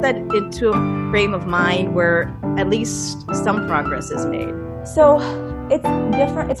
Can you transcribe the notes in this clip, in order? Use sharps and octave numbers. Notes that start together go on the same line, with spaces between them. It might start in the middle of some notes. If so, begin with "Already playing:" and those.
Already playing: C3 F3 A3
E6
G2 D3 G3 D4 D6
E2 C3 G3 D4
D3 G3 D4
E2 C3 G3 D4 E6
F6
E6
A2 E3 B3
B2 B3 D4
E2 B2 B3 D4 A5
G5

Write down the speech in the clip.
that into a frame of mind where at least some progress is made? So, it's different it's